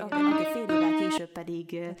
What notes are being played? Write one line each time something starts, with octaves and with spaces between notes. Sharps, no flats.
D4
D#4
D#4